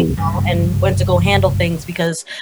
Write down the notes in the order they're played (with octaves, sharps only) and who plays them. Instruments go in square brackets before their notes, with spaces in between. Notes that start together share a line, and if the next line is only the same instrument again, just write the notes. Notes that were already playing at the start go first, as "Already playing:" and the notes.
[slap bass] F#1 C2 G2 G3